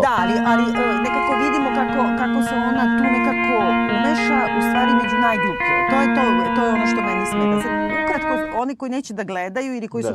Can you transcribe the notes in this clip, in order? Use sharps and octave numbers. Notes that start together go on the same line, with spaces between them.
A#3
A#3
G#4
F4
G#4
A#3
A#3
A#3
A#3
A#3
F4
F4
A#3
A#3
G#4
A#3
B4
B4
B4
F4
A#3
B4
A#3
F4
G#4
G#3
D#4
D#4
D#4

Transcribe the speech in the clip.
Da, ali, ali e, nekako vidimo kako, kako se ona tu nekako umeša u stvari među najgluplje. To je, to, to je ono što meni smeta. Sad, ukratko, oni koji neće da gledaju ili koji su Da.